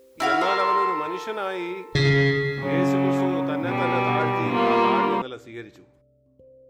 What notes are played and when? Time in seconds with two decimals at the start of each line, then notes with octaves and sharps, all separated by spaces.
0.20 E4 F#4 F5
0.41 A4 A#4 C6
1.95 C#3
2.59 C#3 F#3
3.63 B2 G3
4.48 G3 A#3 B3 F4